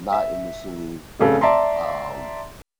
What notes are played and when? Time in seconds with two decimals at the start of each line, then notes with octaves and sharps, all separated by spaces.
0.12 E5
1.20 F1 C#3 A4
1.41 D5 E5 A5 A#5 C6